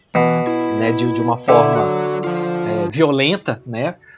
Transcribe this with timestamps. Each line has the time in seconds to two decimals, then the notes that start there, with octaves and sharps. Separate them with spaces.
0.15 B2 E3
0.47 E4
1.49 D3 E4 E5
1.75 F#3 F#4
2.24 F3 F4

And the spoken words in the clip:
né, de, de uma forma é, violenta né,